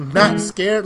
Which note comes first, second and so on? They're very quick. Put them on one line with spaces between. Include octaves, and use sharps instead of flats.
A#3 E3 G#3